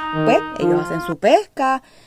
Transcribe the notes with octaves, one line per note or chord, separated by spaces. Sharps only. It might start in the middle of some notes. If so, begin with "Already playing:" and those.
Already playing: D#4
D#3
F3 F4